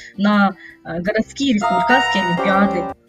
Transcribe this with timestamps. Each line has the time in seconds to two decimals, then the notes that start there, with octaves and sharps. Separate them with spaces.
1.61 E5 F5 A#5 D#6
1.90 B4 F#5 A#5
2.37 C#4 G4 C5 D5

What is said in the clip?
на городские республиканские олимпиады.